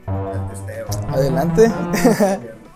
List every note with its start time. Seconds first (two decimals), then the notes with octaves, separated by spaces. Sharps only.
0.08 G2
0.89 G#2
1.08 D3
1.29 E3
1.49 E3
1.70 F3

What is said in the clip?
al testeo. Adelante. Ah.